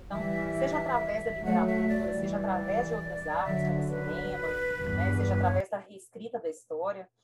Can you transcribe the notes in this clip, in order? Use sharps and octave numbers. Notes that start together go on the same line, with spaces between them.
E3 G3 E5
F#3 A3 F#5
E5
D5
E3 G3 D5
D3 F#3 E5
B4
E2 G2
C#5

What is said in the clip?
Então, seja através da literatura, seja através de outras artes, como cinema, né? seja através da reescrita da história,